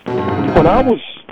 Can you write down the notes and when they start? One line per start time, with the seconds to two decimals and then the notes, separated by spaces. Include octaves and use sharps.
0.08 B2
0.18 G2
0.28 G#2
0.38 C#3
0.48 G#2